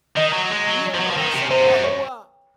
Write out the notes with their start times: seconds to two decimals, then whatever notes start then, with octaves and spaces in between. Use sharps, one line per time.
0.16 D#3 D#5
0.33 F#3
0.50 G#3
0.67 F#3
0.94 F3
1.00 F#3
1.11 F3
1.17 D#3
1.34 C3
1.51 C3 C5
1.61 G#2
1.67 F#2
1.84 C#5